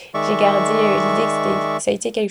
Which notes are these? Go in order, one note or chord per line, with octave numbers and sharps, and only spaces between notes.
D#3 G#3 D5 E5 C#6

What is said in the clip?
j'ai gardé, heu, l'idée que ça a été quelque